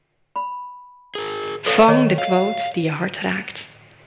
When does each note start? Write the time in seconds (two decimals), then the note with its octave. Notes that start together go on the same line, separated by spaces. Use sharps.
0.36 B5
1.15 G#4 A#4
1.66 A4 B4 C#5 F5
1.88 D#3 C#5 D#5
2.18 F5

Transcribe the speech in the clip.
Vang de quote die je hart raakt.